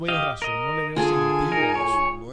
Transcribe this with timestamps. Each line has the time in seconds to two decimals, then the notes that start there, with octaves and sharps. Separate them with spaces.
0.08 G4 D#5 F5
0.42 A#4 D#5
0.96 D3 F4 G#4 A4 G#5
1.52 D#4 A#4
1.75 C#5